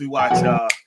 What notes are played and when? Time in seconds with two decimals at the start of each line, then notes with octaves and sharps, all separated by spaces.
0.19 G#5
0.31 E2 B2 F#3 B3 F#5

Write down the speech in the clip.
We watch uh,